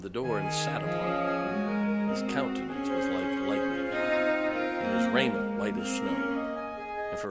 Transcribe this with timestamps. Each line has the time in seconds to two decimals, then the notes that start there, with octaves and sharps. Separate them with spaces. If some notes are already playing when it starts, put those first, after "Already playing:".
0.23 D#3 G#5
0.44 G#4
0.64 G#4
0.85 F3 D#5
1.05 C#4
1.26 G#5
1.46 G#3 F#4
1.67 A#4
1.87 A#4
2.07 C4 D#5
2.28 F#4
2.48 F#4
2.69 C#4 G#4
2.89 C5
3.09 G#4
3.30 G#4
3.51 C5
3.70 F4
3.90 C4 D#4
4.12 F4
4.32 C4
4.51 F4 A#4
4.72 C4
4.82 A#3
4.93 A#4
5.13 G#3 A#3
5.33 A#3
5.54 A#3
5.74 A#3 C4
5.94 A#4
6.05 C#4
6.15 A#3
6.35 D#5
6.56 G#5
6.77 G#4
6.97 D#5